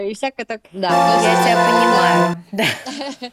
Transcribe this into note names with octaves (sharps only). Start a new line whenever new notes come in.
F3 A#3 C#4 A5 A6
F#4 B4 G5
F4 B4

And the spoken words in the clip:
и всякое так, да. То есть, Я тебя это... понимаю, да.